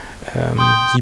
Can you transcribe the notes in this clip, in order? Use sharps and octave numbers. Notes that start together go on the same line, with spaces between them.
G5 C6 D#6 G6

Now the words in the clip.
Ähm, sie